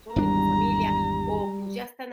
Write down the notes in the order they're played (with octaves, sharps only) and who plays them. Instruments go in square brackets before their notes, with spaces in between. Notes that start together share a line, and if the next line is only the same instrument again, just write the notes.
[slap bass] G#1 E2 D4 [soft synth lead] G3 [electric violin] A#5